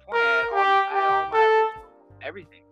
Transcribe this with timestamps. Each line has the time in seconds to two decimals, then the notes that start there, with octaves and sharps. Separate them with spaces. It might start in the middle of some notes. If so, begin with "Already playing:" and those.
0.13 A#4
0.53 G4
0.94 G4
1.33 A4